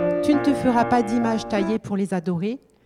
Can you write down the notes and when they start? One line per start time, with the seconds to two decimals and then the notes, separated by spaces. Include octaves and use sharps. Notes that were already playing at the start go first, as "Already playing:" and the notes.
Already playing: F3 D4
0.32 A#2
0.77 A#2
1.22 A#2
1.57 E4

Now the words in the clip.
tu ne te feras pas d'image taillée pour les adorer,